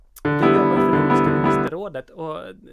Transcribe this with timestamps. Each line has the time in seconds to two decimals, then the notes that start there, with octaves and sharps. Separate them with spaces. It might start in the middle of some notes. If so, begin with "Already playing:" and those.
0.25 D3
0.42 G3 B3 E4
0.59 D3
0.76 G3 B3 E4
0.93 D3
1.10 G3 B3 E4
1.26 D3
1.44 G3 B3 E4